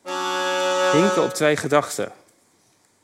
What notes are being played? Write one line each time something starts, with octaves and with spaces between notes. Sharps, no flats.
F#3 C#4 D4